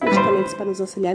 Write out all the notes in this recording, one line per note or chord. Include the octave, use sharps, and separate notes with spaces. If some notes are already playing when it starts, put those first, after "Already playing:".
E4
B4
G3
C5